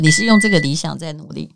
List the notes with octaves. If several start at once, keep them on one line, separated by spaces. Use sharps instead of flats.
B6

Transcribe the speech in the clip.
你是用这个理想在努力？